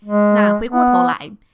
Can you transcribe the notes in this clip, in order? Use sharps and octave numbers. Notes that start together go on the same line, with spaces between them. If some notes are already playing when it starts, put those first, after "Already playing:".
G#3
B3